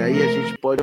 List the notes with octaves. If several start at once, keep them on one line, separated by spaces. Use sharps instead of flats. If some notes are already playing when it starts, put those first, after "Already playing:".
Already playing: C3 F3 A3
A#4